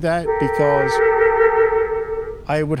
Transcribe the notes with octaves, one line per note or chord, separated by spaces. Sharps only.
G4 A4 A#4